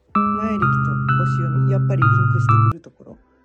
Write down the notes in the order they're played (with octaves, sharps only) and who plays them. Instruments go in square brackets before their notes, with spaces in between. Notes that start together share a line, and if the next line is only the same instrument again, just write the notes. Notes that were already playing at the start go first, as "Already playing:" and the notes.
[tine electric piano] G#3 D6 E6
C3 D#6 F6
C3 E6 F#6
C3
A2 D#6 F6
A2 D6 E6